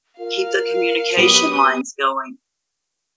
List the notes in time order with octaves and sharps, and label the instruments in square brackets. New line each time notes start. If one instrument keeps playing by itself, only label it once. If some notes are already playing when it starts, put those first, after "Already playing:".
[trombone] F4 [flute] A#4 [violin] F5
[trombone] F#3 [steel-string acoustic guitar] B3 F#4 G4 [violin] B4 D#6